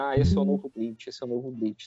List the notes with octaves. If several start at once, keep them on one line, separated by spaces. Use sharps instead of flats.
C3
F2
G3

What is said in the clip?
Ah, esse é o novo Bleach, esse é o novo Bleach.